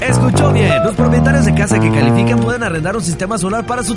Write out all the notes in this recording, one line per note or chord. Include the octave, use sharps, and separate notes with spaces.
B1
G1
E5
D#2
A2
A#2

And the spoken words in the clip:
Escuchó bien, los propietarios de casa que califican pueden arrendar un sistema solar para su